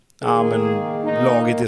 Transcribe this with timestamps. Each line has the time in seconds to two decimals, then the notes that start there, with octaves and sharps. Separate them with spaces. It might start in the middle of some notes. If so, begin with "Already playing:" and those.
0.22 D#3 A#3 G#4
1.03 D#4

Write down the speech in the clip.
ja, men laget är